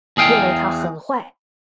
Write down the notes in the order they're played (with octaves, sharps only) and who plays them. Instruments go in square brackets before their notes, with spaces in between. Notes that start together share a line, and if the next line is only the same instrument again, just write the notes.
[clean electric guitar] E2 G#4 F5 G5